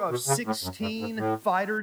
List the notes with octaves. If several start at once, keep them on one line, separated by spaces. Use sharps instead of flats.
B2
C#3
A2
F#2
G2
G#2
A2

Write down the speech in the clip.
of 16 fighter